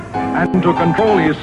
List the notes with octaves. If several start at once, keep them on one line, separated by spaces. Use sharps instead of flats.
C3 E3 G#3 C4 F#5 G#5
A#5
G5 A5
G5
C3 E3 G#3 C4 F#5 G#5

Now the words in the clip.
And to control his